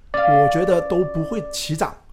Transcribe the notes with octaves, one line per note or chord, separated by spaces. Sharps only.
C#4 D5 F5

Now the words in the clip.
我觉得都不会起涨。